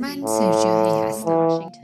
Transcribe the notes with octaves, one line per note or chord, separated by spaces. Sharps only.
A2
E3